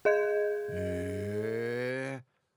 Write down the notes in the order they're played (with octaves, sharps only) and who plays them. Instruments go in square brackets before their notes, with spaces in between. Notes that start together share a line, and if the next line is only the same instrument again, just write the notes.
[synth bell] G#4 D#5 G6 G#6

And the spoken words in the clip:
へえ。